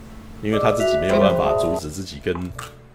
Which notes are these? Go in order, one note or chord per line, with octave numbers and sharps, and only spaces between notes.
G#4 D5 D#5 D6 E6
F#4 E5 F#6 B6 F7
G#4 C5 E5 G5 B5 C6
G#4 D5 E5 A5 D#6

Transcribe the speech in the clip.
因为他自己没有办法阻止自己跟、嗯、